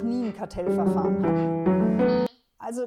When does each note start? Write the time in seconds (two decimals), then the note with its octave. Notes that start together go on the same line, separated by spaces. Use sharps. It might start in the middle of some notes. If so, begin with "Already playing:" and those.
Already playing: G3
0.66 G3
0.86 F#3
1.04 G3
1.23 E3
1.66 F#3
1.80 A3
1.99 B3